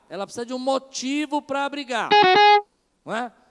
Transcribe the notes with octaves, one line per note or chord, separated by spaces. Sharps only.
G#4
F#4
G#4